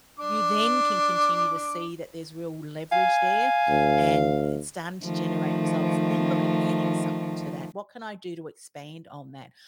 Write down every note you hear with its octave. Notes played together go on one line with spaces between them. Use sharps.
D4 D6
F5 G#5
D2
D#3 F3 A3